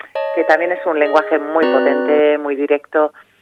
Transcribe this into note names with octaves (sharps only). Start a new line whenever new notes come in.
C#5 D#5 A5
G#4 D#5
C4 F#4 B4 D5 A#5 F#6